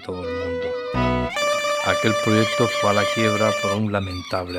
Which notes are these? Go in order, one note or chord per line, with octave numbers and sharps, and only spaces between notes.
B4
B1 B2 B3 E5
D5 D6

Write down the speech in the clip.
todo el mundo. Aquel proyecto fue a la quiebra por un lamentable